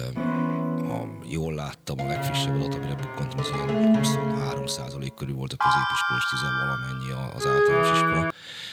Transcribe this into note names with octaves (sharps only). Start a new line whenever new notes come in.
E3 B3 C#4 E4 B4 C5
F4
C#3
G#2
C3
D3
G#4
A3
C#3
G#5 B5 C6 D6 F6 G6
G#4
E3